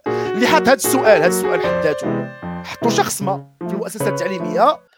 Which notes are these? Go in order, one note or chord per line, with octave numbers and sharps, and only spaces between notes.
A#2 F#4 G#4
F#4
F#3 A#3 F#4
A#2 F#4 G#4
G4 A4
F#3 A#3 F#4
F#4 G#4
F2 C5 D5
C3 E3 G#3 B3
F2
C3 E3 G#3 B3
C#3
F3 A3
C#3 B4 C#5
F3 A3